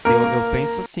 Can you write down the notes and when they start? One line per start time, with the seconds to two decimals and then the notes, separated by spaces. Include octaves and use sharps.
0.05 A#3 A#4
0.24 A#3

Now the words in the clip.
Eu, eu penso assim.